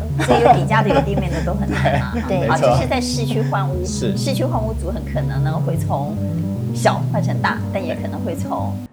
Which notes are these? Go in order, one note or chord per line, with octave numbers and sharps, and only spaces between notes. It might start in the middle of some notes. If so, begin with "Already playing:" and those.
Already playing: D#2 D#3
C#3
D#2
C#3 E3
G3
C#3 G#3
G3
C#2 E3
D#3
C#3
E3
C#2 E3
C#3 G3
D#2
D#2
D#2 A#3
B3
C#3
A#3
C#3 B3
A#3
D#2 C#4
B3
D#2 B3
C#3
C#3
C#3
D#2 A#3
G#3
C#3
G3
B2 G#3
G3
B2
A#3
C#2 A#3
C#2
C#2
C#3
C#3
E3
C#3
E3
G2
G2
G#3
G2 G3
E3
G2
G3
B2 G#3
A#3
B2
G3
B2 D#3
E3
B2
G3
G2 G#3
A#3
G2
A#3
G2 B3
G2 A#3
G2 B3
C#4
G2
C#4
G2 B3